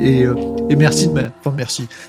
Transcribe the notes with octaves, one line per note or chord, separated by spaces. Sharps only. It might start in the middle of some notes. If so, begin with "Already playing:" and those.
Already playing: D#2 A#3
C#4
A#3
A#3
D#3
D#3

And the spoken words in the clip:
Et euh, Et merci de Enfin, merci.